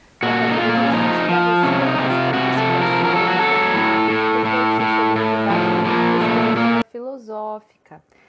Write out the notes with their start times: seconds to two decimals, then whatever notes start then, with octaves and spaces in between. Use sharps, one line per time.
0.23 A#2 F#4
0.51 D#4
0.58 A#2 F4
0.69 A#3
0.77 C4
0.84 C#4
0.93 F3 D#4
1.29 F3
1.63 C3 C#4
1.86 D#4
1.98 C3
2.10 F4
2.33 C3 F#4
2.57 A4
2.69 F3
2.81 A#4
3.04 F#3 A#4
3.16 A4
3.27 F#4
3.39 F#3 A4
3.74 A2
4.10 A2
4.45 A2
4.80 A2
5.16 A2
5.50 F3
5.85 F3 A#3
6.21 A#2 A3
6.56 A#2 A#3